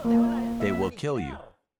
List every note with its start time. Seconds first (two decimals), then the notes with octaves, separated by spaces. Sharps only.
0.05 A#3
0.60 E5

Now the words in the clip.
they will kill you.